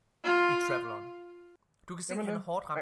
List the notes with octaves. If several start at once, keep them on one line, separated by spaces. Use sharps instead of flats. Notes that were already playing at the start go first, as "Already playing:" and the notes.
F4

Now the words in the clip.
i Traveleren. Du kan se, at han er hårdt ramt.